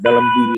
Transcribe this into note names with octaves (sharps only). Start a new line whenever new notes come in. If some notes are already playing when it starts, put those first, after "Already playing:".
B4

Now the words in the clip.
dalam diri